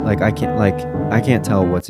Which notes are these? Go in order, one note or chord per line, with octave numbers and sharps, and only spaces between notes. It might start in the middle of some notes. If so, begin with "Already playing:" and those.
Already playing: D#2 D3 C4
B3
G#1 G2 D3
C4
C4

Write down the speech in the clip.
Like I can't like I can't tell what's